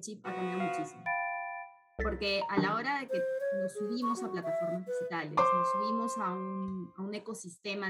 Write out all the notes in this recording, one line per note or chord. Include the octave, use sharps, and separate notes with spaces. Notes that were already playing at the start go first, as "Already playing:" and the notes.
F3 B3 F#4
F5
F5 G5 B5 A6 D7
C2 A4 A6 B6
A#5
D#3 E3 F#3 D4 D#4 G4
C5
C#5
G#4
C#6
F#4
E5
B4
C5 C6 D6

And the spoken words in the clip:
chip ha cambiado muchísimo. Porque a la hora de que nos subimos a plataformas digitales, nos subimos a un, a un, ecosistema